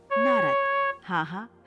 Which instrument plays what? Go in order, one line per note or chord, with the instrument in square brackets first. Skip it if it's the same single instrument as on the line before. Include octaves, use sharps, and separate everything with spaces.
[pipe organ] C#5